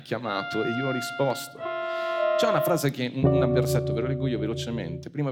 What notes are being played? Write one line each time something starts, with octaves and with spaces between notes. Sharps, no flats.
F5
F4 E5
D#5
E2 C#3 F#4 D5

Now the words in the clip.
chiamato e io ho risposto. C'è una frase che, un, un versetto, ve lo leggo io velocemente. Prima